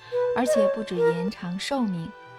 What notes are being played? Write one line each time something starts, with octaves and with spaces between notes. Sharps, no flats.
B4
D#5
C#5
A#4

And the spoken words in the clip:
而且不止延长寿命，